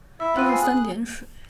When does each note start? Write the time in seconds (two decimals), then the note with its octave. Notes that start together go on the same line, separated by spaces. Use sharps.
0.20 E4 E5 E6
0.35 B3 C4 F4 B5 F#6 D#7
0.49 G#5 C7
0.62 G#4 F#6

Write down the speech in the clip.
都是三点水，